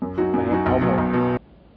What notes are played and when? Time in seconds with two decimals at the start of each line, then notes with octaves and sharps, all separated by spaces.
0.02 F#2
0.18 F#3 D#4 F#4
0.34 F#2
0.50 F#3 D#4 F#4
0.66 B1
0.81 B2 F#3
0.98 B1
1.13 B2 F#3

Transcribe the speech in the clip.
ไม่ให้เอาหมด